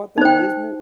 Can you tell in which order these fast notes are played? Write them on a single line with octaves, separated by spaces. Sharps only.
D#4 C5 G5